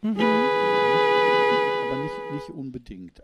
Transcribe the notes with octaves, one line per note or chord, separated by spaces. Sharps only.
G#4 B4